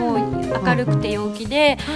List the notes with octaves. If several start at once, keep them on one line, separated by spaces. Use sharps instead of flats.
C3 G#4 G#5
F4 F5
D#5
C4 C5
C4 C5
G#3 D#4 D#5
G#3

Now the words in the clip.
もう明るくて陽気で、